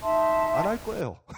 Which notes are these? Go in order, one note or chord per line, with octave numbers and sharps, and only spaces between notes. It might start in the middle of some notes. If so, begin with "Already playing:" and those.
D#4 E5 A5 C6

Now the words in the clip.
안 할 거예요.